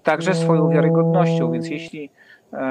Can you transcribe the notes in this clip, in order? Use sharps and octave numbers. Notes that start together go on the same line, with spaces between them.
E3